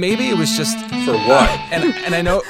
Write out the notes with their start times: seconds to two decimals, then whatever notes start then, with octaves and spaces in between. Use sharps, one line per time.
0.11 A3
0.92 B3
1.12 C#2 A5
1.78 F#4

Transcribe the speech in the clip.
maybe it was just For what? and and I know